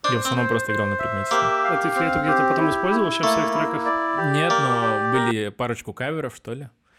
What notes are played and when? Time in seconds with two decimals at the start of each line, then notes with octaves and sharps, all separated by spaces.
0.04 D4 C5
0.25 C4
0.36 C5
0.68 C5
0.99 E5
1.31 A#3 G4
1.64 F5
1.96 C4
2.28 G4
2.59 E4
2.90 E4
3.22 A3 A#3
3.55 E4
3.86 D5
4.17 G4
4.50 A#3 D5
4.81 G4
5.14 A#4